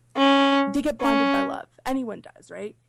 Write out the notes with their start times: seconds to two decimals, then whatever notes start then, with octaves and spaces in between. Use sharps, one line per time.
0.17 C#4
1.02 C#4